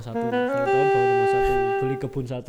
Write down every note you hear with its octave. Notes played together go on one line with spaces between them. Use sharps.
A#3
B3
C#4
G4